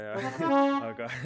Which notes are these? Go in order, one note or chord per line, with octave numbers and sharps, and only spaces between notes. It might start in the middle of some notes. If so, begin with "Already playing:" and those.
G3
C4
C3
E4
C#4